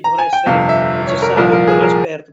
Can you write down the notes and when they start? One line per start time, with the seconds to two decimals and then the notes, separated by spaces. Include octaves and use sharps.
0.04 A#5
0.19 G#5
0.33 G5
0.46 G1 F2 C3 F5
0.69 E5
1.07 C#5
1.22 A#4
1.37 C2 A#2 F3 A#4
1.52 A#4
1.67 G#4
1.82 A#4